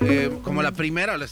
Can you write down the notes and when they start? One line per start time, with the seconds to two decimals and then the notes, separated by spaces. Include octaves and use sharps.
0.01 G#2 B3
0.09 C#4
0.18 B3
0.47 F#3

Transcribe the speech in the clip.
eh, como la primera.